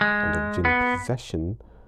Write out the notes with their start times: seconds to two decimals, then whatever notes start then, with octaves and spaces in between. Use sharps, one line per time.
0.01 G#3
0.65 B3